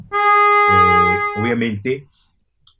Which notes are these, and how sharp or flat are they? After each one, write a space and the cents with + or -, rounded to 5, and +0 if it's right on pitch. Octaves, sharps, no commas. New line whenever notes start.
G#4 -10